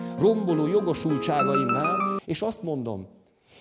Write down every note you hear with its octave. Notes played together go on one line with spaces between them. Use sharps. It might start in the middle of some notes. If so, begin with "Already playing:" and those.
Already playing: F3 A#3
C4
E4 G#4
C4
E4 G#4
G3 E6
E6
B3 D#4 G4 E6
D#6
G3 D6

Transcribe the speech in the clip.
romboló jogosultságaimnál, és azt mondom,